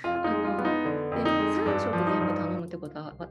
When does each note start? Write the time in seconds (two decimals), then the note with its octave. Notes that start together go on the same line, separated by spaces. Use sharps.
0.04 F2 F4
0.15 F4
0.24 D#4
0.31 G#3
0.45 F4
0.58 B3
0.65 D#4
0.85 D3
1.12 F2
1.25 D#4
1.39 G#3
1.66 G2 D4
1.93 F3
2.07 D#4
2.20 G2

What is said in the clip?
あの で3食全部頼むってことは